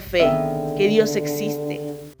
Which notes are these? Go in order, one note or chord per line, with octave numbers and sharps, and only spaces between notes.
D3 D#3 B3 C4 G#4 E5 G5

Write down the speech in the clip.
fe que Dios existe